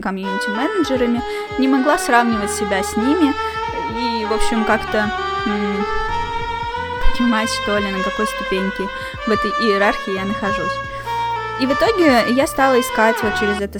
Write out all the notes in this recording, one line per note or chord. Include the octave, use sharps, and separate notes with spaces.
B4
A4
G#4
G#4
G#4
F#4
G4
G#4
A4
A#4
A#4
G#4
G4
F#4
G4
G#4
A4
A#4
B4
C5
C#5
C5
B4
C5
D5
D5
C#5
C#5
A#4
A4
D5
D5
C5
B4
F#4